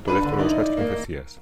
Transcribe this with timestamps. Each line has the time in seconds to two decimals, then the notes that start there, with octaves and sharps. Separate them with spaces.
0.06 D4 B4 D#7
0.23 D3
0.39 D#4 E4 D5 D#5
0.77 A#3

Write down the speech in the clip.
το δεύτερο Όσκαρ σκηνοθεσία,